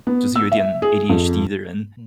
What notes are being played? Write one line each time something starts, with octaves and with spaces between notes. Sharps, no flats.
B3
E6
E5
G#4
F2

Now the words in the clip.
就是有点 ADHD 的人，